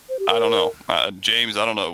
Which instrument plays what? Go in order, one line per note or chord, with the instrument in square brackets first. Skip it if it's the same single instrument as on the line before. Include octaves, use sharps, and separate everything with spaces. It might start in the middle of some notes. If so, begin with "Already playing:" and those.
[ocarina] C5
G4
A#4